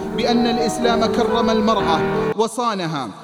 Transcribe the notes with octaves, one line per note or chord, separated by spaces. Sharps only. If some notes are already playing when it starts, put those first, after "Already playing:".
Already playing: D#2 D#3 F#3 A3
A4
F#4
D#4
G2 F#3 A3 G4
A4
B4
D#2 D#3 G3
A4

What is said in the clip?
بأن الإسلام كرم المرأة وصانها.